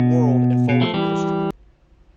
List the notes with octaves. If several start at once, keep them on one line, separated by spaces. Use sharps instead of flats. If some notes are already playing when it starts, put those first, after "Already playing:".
Already playing: B2
B2
F3 A3
E3 G3